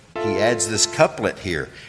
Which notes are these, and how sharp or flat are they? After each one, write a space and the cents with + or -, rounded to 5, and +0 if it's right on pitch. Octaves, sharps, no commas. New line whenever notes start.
F4 +0 A4 +0 E5 +0